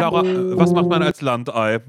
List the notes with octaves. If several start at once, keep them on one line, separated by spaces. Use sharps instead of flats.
F#3
F3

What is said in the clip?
Laura, äh, was macht man als Landei?